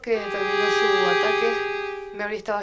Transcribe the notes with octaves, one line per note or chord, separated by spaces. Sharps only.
G4 G#4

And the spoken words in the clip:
que terminó su ataque, Mary estaba